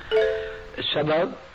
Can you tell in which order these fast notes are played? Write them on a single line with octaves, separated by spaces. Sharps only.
A4 E5 C5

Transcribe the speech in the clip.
السبب؟